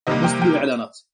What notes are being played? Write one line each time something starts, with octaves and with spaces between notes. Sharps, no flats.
C3 D#3 G3 A#3 D#5
G5
G5